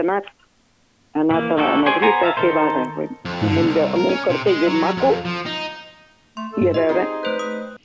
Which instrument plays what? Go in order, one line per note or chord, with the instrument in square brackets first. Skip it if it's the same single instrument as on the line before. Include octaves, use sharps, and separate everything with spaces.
[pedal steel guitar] E3 A#3
A3 A#3 F#4 G4 A4
G4 G#4 C5 D5 G#5
B3 C5 F#5 G#5 A#5
E5 F5 A5
D#3 D#4 A4 A#4 C5
[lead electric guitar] F2
D3
C2
A#4
C#4
C3
G#3
F#3
F2
F3
D#4
[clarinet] A3 [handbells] C6
[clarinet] A4
[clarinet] F4 [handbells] G4 D#5
[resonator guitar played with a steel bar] C4 D#4 [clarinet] G#4
[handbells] A3 C5 G6 [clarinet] B4
[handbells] D#6